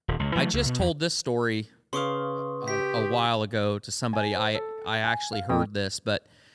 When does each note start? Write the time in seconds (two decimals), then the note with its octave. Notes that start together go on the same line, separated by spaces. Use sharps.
0.08 D#1
0.19 C#2
0.35 E3 F#3 G#3 A3
0.53 C#2
0.66 B2
0.79 E2
1.93 C#3 B4 F5 C6 C#6 D#6
2.68 G4 B6
4.13 G#5
4.36 C5
4.55 A4
5.04 G#5
5.32 F5
5.50 F2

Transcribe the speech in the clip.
I just told this story uh, a, a, while ago to somebody. I I actually heard this, but